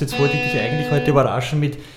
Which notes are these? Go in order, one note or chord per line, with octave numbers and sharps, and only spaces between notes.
B3